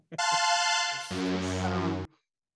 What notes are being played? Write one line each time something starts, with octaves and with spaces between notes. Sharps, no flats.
F5 A5 C6 F#6
F#2